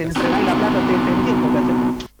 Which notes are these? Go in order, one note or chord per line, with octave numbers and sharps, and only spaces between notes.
B3 C4 D#4 F#4 G4